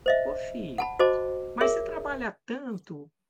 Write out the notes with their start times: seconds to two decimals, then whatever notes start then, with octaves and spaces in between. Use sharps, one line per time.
0.06 C5 D#5 E5
0.78 F#5 A5 B5
0.99 F#4 C5 D#5 A5 D6
1.61 G#4 A#4 C#5 E5